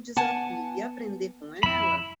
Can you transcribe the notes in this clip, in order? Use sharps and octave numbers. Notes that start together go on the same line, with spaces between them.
B3 F#5 G#5 A5
F2 E4 B5